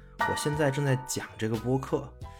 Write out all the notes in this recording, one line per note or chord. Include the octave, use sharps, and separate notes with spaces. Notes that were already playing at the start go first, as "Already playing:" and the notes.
A5 A#5 D6 F#6 A#6